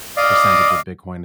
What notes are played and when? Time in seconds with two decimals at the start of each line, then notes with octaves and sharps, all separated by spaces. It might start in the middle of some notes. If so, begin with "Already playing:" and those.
0.17 D5 D#5 F5